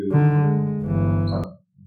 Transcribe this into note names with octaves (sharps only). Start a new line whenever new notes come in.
D3 D#3
G#3
G1 E3